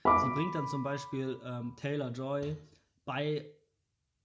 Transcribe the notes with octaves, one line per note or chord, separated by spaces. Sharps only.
B5 D6